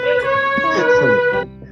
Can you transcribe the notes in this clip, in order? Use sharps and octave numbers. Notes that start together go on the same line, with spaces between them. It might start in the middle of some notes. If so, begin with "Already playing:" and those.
Already playing: B4
C#5
B4